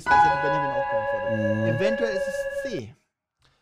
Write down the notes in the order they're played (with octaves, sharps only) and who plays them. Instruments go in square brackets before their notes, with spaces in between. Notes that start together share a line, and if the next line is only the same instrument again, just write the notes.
[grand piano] G#5 B5 [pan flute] F#6
[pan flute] C#5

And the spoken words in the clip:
Gleich hätte Benjamin auch geantwortet. Mm. Eventuell ist es C.